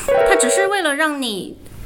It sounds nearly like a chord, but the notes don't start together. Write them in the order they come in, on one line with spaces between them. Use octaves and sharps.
C#5 B4 G5 E5 A#4